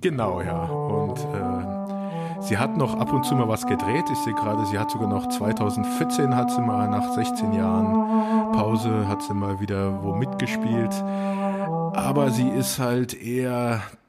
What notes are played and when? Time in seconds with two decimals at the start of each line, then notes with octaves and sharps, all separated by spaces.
0.18 B2
0.43 E3
0.67 D3
0.90 D3
1.06 B2
1.15 D3
1.39 B3
1.62 G3
1.86 G3
2.10 E3
2.29 E3
2.34 G3
2.58 A3
2.82 A3
3.05 D4
3.24 B3
3.59 B3
3.78 D4
4.50 D4
4.73 D4
4.97 B3
5.21 B3
5.39 A3
5.57 B3
5.75 B3
7.37 A3
8.79 B3
9.03 D4
9.28 D4
9.75 G3
9.99 E3
10.22 G3
10.46 A3
10.71 G3
11.66 E3
11.90 G3
12.15 A3
12.38 G3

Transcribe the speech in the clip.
Genau, ja. Und äh, sie hat noch ab und zu mal was gedreht. Ich sehe gerade, sie hat sogar noch 2014 hat sie mal nach 16 Jahren Pause hat sie mal wieder wo mitgespielt. Aber sie ist halt eher